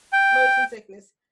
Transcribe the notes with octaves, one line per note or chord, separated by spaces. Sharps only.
G5